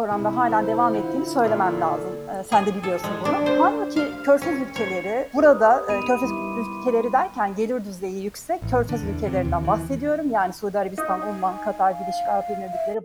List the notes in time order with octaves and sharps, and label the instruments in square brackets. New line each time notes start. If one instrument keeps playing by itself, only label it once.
[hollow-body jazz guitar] C3 G#4 [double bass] E4
[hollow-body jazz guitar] C3 E3 A#4 [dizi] C5
[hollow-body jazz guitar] D3 F4 F#5
[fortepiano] A#2 [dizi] A4
[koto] G#4
A4
G#3
D4
C5
F5
C#4
C#5
[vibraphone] G4 D#6 [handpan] A#4 B4
[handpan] B3 D#4 [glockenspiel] B5 D#7
[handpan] G3 B3 E4 [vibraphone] C6 D6
[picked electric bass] A1
D3
E2
C3
D#2
E3
[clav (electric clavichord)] D#4
[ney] G#5
F5
E5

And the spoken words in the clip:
oranda hala devam ettiğini söylemem lazım. E, sen de biliyorsun bunu. Halbuki Körfez ülkeleri burada Körfez ülkeleri derken gelir düzeyi yüksek Körfez ülkelerinden bahsediyorum. Yani Suudi Arabistan, Umman, Katar, Birleşik Arap Emirlikleri,